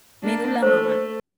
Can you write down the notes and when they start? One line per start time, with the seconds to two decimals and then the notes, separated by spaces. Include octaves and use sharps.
0.23 A#3 D4
0.63 A3 C5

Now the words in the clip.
menos la mamá,